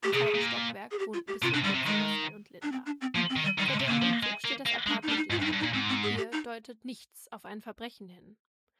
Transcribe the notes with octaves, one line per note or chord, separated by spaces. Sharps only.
G4
C3 G#4
A#2
G#4
G4
F4
G4
C3 F4
C3 D4
D3 G3
C3
D#3 G#3
D4
C4
D4
C4
F3 A#3
C4
D#3
G3
D#3 G3
D3
G#3
C3
D3 A#3
F3
G#3
A#3
A#3
G#3 D4
D#4
G3 D4
D#4
G#2 F4
D4
G2
D#4
G2
D#4
A#2
G#2 C4
C4
G#4
G4
D#4